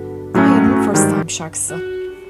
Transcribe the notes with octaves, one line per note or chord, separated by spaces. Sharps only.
A2 F#3 A3 C#4 F#4
G#2 D#3 G3